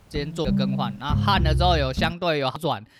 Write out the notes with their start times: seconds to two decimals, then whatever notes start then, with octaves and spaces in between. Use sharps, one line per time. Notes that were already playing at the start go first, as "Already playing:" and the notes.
0.15 E3
0.46 C#3 G3
1.10 G#2 C#3
1.36 C2 F2
1.97 E1 A3